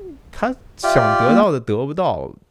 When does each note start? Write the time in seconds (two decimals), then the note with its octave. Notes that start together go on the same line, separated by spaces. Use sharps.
0.83 F4 G4 D5 E5
1.28 A#3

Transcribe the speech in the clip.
他想得到的得不到，